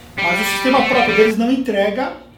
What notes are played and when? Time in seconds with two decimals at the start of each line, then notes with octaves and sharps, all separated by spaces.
0.18 G3
0.79 A3
0.94 G3
1.09 G3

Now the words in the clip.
Mas o sistema próprio deles não entrega